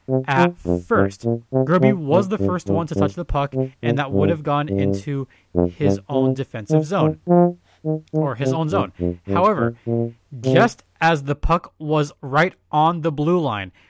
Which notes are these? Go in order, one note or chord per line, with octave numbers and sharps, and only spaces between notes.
C3
F3
F2
G2
A#2
C3
C3
A#2
G2
G2
G2
C3
A#2
G2
G2
F2
G2
C3
D#3
D#3
F3
D#3
D#3
C3
G2
F2
G2
A#2
A#2
C3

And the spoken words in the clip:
at first. Gerbe was the first one to touch the puck, and that would have gone into his own defensive zone or his own zone. However, just as the puck was right on the blue line,